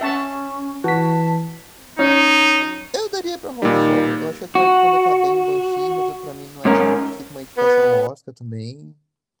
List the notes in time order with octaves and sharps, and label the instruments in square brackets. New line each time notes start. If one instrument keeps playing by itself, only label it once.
[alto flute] C#4 [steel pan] E5 A5 C#6
[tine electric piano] E3 B6 [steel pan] F#4 [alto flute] A5
[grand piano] C#4 [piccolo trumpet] D#4
[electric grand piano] A#2 G3 [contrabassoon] D#3
[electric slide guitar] F#4
G#2 C#4 A#4
[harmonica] B3